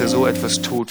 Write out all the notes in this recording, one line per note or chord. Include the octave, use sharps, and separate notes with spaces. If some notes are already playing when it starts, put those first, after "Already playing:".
Already playing: G2 F3 C4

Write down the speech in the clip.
er so etwas tut